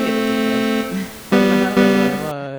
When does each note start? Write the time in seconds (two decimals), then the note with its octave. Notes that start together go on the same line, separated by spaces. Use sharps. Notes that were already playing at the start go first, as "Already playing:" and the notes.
Already playing: A3 C4
1.32 G3 B3
1.76 G3 B3